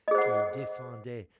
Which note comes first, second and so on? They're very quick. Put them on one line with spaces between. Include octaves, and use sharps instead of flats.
D#5 G#4 C5 F#5